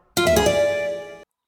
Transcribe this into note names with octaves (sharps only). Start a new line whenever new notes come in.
F4
E5
G#4
D5